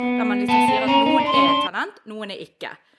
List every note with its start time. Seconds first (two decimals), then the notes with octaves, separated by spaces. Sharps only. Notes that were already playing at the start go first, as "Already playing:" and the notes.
Already playing: B3
0.48 B3 A5
0.68 C4
0.87 C#4 A#5
1.06 D#4
1.20 D4
1.26 C6
1.34 C#4
1.48 D4